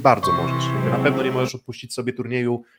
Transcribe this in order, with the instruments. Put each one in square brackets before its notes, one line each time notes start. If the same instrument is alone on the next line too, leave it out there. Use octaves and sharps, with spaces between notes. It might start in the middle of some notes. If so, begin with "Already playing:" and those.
[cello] C3 E3 [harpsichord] C5 C6 C#6
[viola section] F#3 G#3 C4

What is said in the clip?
bardzo możesz. Jakby na pewno nie możesz odpuścić sobie turnieju